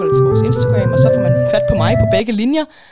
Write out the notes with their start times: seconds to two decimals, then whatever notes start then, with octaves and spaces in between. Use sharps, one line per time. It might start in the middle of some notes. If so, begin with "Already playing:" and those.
Already playing: G4
0.12 C3
0.31 A2 A4
0.49 B2
0.55 B4
0.68 A2
0.79 C5
0.86 B2
0.95 C3
1.03 B2 D5
1.77 A2 E5
1.90 B2
1.95 A2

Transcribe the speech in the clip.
eller til vores Instagram, og så får man fat på mig på begge linjer.